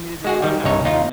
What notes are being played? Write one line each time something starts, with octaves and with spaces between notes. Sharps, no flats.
G#3 F#4 G#4
D#3 G3
C2 G2 D#4 C#5
D#2 D#4 F4